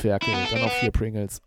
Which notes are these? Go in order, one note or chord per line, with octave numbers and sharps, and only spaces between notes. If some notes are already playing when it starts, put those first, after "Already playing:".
E4
B3
A4
C4
B3